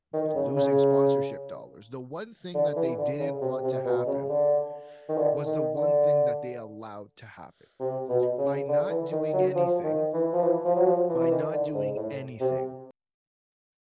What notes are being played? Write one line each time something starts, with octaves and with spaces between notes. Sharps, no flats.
D#3
C#3
C#3
D3
E3
D3
C#3
C3
C3
B2
C#3
D3
D#3
D3
D#3
D3
C3
B2
C#3
D3
E3
D#3
F#3
F3
D#3
E3
F3
E3
F3
F#3
F3
E3
E3
D#3
D3
G#2
A2
C3